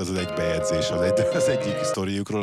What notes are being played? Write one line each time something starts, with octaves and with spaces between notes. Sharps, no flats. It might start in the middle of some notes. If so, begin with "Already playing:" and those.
G#3 F5
F3
F3
G#3
G#3
F3
F3
F3
C3 F5
C3 E5 F5
D#3
D#5
C3